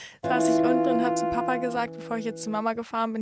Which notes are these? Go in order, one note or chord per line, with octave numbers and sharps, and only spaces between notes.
E3 C#4 F4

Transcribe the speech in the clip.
saß ich unten und habe zu Papa gesagt, bevor ich jetzt zu Mama gefahren bin,